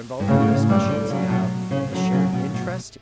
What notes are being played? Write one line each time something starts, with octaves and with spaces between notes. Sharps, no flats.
G2
A2 C#3
B2
A2
G2 G3
D3
C#3 F#3
B2
C#3
D3 F#3
C#3
B2
B2